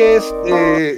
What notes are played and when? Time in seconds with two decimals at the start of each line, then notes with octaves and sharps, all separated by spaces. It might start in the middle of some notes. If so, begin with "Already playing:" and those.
Already playing: C4 D#4 A#4 D5
0.51 D4 F4 C5 F5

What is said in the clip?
es, eh,